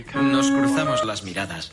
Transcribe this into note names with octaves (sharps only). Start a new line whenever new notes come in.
C#4 C#5
D#5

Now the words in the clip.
nos cruzamos las miradas.